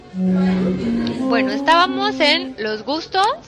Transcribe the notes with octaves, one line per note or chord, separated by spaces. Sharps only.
F#3
A#3
C4
C#4
C4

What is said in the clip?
Bueno, estábamos en los gustos